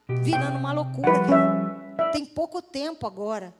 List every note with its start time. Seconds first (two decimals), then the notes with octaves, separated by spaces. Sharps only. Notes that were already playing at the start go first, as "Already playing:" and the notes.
0.09 B2 G4
0.33 C3 C4 G#4 G5
1.04 F3 G3 B4 F#5
1.29 C#4 E5
1.99 E4 D5 E5